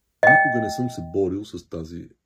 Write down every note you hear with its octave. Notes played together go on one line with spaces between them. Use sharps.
D#5 G5